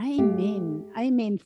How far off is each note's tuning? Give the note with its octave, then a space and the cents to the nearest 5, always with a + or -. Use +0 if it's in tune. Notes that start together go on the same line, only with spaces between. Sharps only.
A3 -45 G4 +0 F5 +5